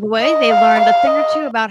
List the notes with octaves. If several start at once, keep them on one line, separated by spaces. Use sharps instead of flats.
D#5
F5
F5
D#5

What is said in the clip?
the way, they learned a thing or two about